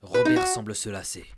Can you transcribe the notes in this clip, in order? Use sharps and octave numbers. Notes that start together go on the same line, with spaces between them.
B4
D#4
F#4